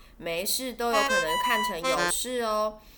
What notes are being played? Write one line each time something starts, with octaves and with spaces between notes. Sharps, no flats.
C#4
C5
B5
B5
C4
F3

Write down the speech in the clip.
没事都有可能看成有事哦。